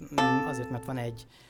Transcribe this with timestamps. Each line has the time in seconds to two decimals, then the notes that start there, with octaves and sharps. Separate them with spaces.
0.18 C4 A4 F5 D6